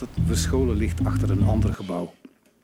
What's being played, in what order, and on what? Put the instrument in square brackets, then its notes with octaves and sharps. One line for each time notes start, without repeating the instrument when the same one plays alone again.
[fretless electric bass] E1 A#1 E2
G#1 C4 C#4
C2 G2 A3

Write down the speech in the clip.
het verscholen ligt achter een ander gebouw.